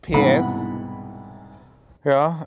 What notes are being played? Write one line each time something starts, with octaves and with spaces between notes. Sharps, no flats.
C2 G#2 B2 E3 F#5 B5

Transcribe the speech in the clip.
PS. Ja,